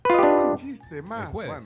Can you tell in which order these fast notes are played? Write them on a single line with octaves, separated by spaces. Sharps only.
B4 F4 D#5 G4 D4